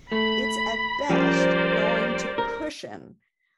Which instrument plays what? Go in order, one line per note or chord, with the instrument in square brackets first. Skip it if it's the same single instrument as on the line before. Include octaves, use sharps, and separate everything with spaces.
[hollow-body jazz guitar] A3 [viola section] B5
[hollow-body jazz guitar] F3 G3 C#4 [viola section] A#4 C5 D5
[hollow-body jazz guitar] A#4